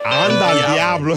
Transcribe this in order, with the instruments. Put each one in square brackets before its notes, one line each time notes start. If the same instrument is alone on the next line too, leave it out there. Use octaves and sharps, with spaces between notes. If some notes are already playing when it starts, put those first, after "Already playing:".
Already playing: [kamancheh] D5
[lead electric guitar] C5
B4
A4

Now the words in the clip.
Anda, al El diablo.